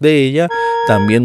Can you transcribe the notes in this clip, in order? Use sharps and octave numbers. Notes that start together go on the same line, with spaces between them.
A#4 G#6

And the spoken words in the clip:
de ella, también